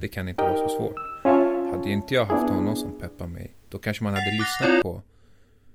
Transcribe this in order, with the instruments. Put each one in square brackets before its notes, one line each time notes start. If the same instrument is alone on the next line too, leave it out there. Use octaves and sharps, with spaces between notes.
[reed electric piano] D#4 G4 A#4 D#5 G5
E6
C#4 F4 C#5 E5 A5
B3 D4 E4 G#4
[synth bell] F#5 A6 C7 F7
D6 F#6 A#6
C4 E4 F4 C#5 D5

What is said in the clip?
Det kan inte vara så svårt. Hade inte jag haft honom som peppar mig, då kanske man hade lyssnat på